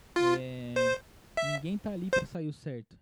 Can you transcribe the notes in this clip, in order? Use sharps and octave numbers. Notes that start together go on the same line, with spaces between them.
F4
C5
E5
C5